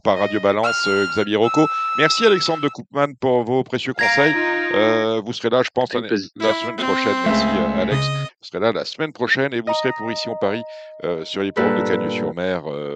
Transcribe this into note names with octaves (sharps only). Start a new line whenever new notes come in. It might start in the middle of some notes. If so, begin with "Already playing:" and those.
D#5
F6
E6
F5 A#5 G#6 A#6 D7
D#4 F4
E4
C4
C#2 A3 E5
C#3 D#5
D#5 A#5
G2 A#2 A4 B4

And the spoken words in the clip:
par Radio Balance, euh, Xavier Rocco. Merci Alexandre de Koopman pour vos précieux conseils. Euh, vous serez là, je pense, la, semaine prochaine. Merci Alex. Vous serez là la semaine prochaine et vous serez pour ici en Paris sur l'hipporome de Cagnes-sur-Mer